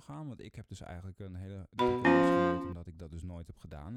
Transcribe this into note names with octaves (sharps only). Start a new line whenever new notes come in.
B2 B5
F3 B3 C#4 F4